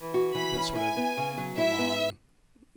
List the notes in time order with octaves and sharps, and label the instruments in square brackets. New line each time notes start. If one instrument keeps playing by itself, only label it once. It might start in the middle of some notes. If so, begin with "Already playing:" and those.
Already playing: [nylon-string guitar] E3
F#4
[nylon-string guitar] E3 [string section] B5
[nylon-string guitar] C#4
[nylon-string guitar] E4 [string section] G#5
[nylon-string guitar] B3
C#3
F#3
[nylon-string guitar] E4 [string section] E5
[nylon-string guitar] B3